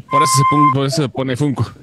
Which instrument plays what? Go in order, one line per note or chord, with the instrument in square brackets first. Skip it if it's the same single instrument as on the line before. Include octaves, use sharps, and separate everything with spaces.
[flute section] C6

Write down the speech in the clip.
Por eso se, por eso se pone Funko.